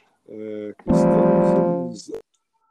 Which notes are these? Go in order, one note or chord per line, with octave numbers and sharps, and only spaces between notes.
E3 F3 G3 A3 C4